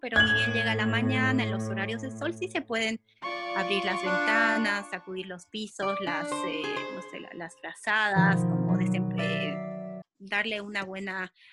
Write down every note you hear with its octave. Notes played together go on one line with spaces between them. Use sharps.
A2 G#6 F#7
F4 D5 C#6
D4
D5
D4
C5
G#4
C5
B2 D#3 F3
F#3
D5 E5 A6 B6 C7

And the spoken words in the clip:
Pero ni bien llega la mañana, en los horarios de sol, sí se pueden abrir las ventanas, sacudir los pisos, las, eh, no sé, las frazadas, como eh, darle una buena,